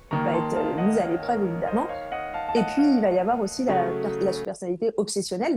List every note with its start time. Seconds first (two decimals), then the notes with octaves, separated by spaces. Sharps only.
0.11 D#2 D#3 A#3 A#5 C#6
0.33 A5 C6
0.56 F5 A5
0.78 D#5 F#5
1.00 C#5 F5
1.22 A#4 C#5
1.45 A#4 C#5
1.67 C5 D#5
1.89 C#5 F5
2.12 D#5 F#5
2.34 F5 A5
2.49 A5
2.56 D#5 F#5
2.78 C#5 F5
3.68 C#3 F#3 A3 C#4 F#4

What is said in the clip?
va être euh, mise à l'épreuve évidemment et puis, il va y avoir aussi la, sous-personnalité obsessionnelle.